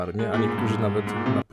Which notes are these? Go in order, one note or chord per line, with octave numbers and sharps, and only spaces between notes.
G#3
A#2
G#2
G2
G#2
G#2
A#2
C3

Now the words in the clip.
armię, a niektórzy nawet na,